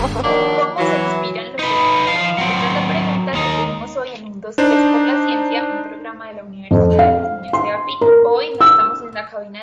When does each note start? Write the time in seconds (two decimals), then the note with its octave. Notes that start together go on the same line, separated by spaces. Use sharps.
0.24 D#3 F3 F#3 A#3 D4
0.78 E3 F#3
1.59 D#4 B4
2.07 F3 F5
2.38 F#3 C4
3.33 D#2 D#4
4.58 D4 D#4 C5
6.71 F2
6.99 F5
7.53 C6
8.01 A#4
8.61 E6